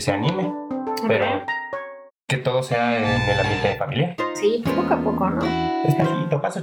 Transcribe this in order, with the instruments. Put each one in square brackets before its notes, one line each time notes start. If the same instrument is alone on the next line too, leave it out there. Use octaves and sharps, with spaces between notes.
[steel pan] D4
B4
D4
C4
A4
G5
A#5
C#5
[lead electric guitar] A#3
[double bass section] B1 B2 D3 [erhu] A5
[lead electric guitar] A#4 F#5
[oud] D#4 F4 C5
[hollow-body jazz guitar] E2 C#4 C5 [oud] G#3 A#3 B3 [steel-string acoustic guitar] F4
[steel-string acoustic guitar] D4 E4 F#4
[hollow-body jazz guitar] D#3 C5 [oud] F3 B4